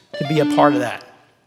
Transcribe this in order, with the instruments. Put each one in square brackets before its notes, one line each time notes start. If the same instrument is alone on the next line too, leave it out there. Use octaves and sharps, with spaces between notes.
[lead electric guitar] D5
F5
D4